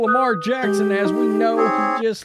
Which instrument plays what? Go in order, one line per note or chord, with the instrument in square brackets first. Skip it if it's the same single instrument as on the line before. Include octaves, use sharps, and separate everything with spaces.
[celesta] B4 D#6 F#6
[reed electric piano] G#3 G6 [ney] G4
[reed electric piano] D#4
[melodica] C4 G#4 C#5